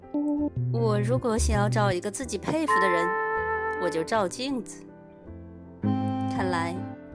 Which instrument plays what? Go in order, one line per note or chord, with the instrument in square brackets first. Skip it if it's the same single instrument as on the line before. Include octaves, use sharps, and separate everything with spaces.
[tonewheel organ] D4
B2
D2
B2
[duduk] A4 [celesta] C6 A#6
[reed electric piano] G#2 [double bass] C4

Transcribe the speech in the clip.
：“我如果想要找一个自己佩服的人，我就照镜子。”看来，